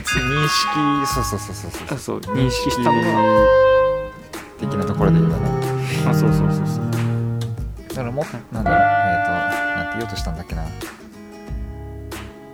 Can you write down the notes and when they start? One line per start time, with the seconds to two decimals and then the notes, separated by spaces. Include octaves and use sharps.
0.07 D#6 F#6 G#6 C7 D#7 F7
0.37 C#6 D#6
0.67 G#5 C#6
2.28 B4
2.85 A#5
3.17 C5
4.59 C#3 G#3
4.94 E3 G#3
5.31 C3
5.87 G2 D#3
6.68 A#2
8.66 D4 F5